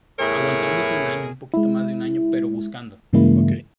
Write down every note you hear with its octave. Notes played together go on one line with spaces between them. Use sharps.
E2 A2 E4 G#4 A#4 C#5
G#3 E4
G2 C#3 E3 G#3 A#3 E4